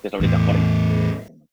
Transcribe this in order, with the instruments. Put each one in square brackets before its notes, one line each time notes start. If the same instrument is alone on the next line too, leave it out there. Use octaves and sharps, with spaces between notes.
[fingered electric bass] E2 A2